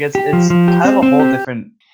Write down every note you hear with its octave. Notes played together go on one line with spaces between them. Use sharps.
G4
F3
F3
G4
C4
C4
G4